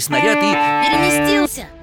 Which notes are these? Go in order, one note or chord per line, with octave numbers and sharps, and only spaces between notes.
D4
A4
D4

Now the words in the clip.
снаряд и... Переместился?